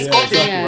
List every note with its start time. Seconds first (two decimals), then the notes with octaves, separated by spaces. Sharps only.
0.13 C4
0.34 C4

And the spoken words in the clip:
Yeah, Scottish, exactly. Yeah.